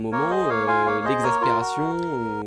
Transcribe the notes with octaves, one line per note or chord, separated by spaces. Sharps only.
A#3 A#4 C#5
G#4 C5 D#5
A#3 C#5 F5
F4 F5 G#5
A#3 C#5 F5
G#4 C5 D#5
A#3 A#4 C#5
F4 A#4
F#4